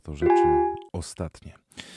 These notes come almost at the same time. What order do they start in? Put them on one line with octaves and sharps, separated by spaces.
F4 G4 G#5